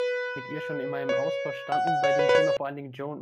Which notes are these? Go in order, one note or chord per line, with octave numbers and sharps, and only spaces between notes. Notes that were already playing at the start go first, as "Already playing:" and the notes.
Already playing: B4
C#5
F#5
F#5
C#5
B4
B4
C#5